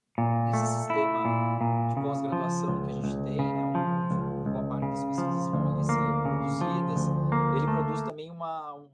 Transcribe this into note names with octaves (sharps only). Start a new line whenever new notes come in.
A#2
A3
E4
A#2
A#2
C#3
F3
C#2
C#2
C#3
F3
C#2
C#2
C#3
F3
D2
A#3
C#3
F3
D2
A#3
A3